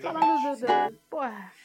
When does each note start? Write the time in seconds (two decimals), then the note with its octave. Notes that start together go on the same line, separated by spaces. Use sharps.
0.22 A5
0.67 D4 F#4 G#4 B5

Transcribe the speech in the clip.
Falando perfeitamente. do, do- Porra.